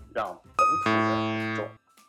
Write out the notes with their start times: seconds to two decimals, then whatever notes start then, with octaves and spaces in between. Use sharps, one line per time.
0.59 D#6
0.86 A2